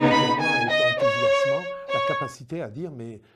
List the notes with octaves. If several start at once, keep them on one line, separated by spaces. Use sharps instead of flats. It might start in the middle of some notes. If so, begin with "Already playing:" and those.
Already playing: C#3 B3 D#4
B5
G#5
D#5
C#5
C#5